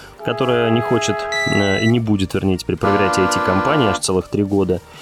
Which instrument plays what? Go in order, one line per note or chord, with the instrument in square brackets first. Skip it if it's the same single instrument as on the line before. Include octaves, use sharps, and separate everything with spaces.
[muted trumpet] G#4 [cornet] E5
[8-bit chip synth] B6
[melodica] A#3 D4 F4 B4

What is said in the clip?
которая не хочет, э, не будет, вернее, теперь проверять IT-компании аж целых три года,